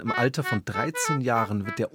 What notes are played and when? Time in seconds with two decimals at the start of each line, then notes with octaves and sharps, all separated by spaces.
0.08 A4
0.14 F#4
0.44 F#4
0.74 A4
0.95 B4
1.05 A4
1.35 A4
1.65 E4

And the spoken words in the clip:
im Alter von 13 Jahren wird der